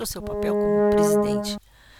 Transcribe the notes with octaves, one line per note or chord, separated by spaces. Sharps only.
G#3